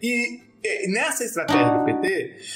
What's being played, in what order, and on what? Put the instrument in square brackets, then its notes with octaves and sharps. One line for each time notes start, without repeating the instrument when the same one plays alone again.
[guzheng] D4 D#4 F#4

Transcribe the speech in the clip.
E e nessa estratégia do PT,